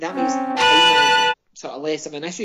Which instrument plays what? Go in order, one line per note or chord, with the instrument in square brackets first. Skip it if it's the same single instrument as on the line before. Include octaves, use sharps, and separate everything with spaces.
[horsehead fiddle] C4 C#4
[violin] B4 F#6 [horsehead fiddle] A5